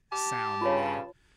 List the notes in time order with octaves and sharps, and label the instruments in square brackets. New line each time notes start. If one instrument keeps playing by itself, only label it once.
[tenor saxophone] G4 [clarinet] A5
[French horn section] G2 C#3 [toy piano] F4 B4 C#5